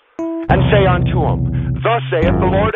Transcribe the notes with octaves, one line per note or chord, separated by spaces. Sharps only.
E4
B1 E2 C3
G#1 F#2 F4